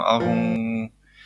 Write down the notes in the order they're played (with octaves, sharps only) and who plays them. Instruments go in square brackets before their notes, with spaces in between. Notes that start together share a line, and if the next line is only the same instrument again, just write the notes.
[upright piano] F3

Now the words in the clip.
algum,